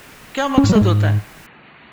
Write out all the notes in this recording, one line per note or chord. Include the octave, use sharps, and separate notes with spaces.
C#4
G#2
F#3
G#3
G#2